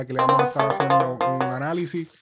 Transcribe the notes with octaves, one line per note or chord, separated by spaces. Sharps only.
C4
C4
B3
A3
G3
F#3
F3
E3
F3
F#3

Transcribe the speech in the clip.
Aquí le vamos a estar haciendo un análisis.